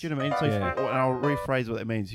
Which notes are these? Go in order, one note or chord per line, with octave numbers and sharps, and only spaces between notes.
D#5
B3 D5 F5
C4
C5 D#5
C4
B4 D5